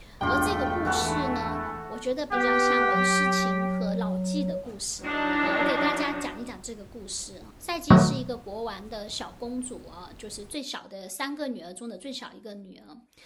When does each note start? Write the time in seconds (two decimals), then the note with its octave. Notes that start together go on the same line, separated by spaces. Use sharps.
0.21 E1 G2 A3 F4 G4 G5
0.85 E3 F#4 A4 F#5
2.33 B3 G4 B4
2.92 F#3
5.03 E3 F#3 D4 D#4
7.90 B2 D#3 F#3 A3